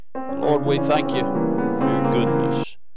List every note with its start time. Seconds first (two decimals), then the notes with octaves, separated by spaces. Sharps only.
0.15 C4
0.29 C#4
0.42 C#3 D4
0.60 D4
0.65 E3
0.78 C#4
0.89 C#3
0.94 C4
1.06 C4
1.12 G3 B3
1.35 E3 A#3
1.58 C#3 B3
1.81 C#3 C4
2.04 C#3 A#3
2.27 E3 A#3